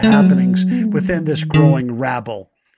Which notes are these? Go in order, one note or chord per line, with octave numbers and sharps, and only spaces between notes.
A3
G#3
F#3
B3
A3
G#3
F#3
E3
D#3
D#3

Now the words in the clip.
happenings within this growing rabble.